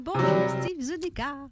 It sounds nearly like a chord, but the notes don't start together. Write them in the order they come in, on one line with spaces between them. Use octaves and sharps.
C3 F#3 G3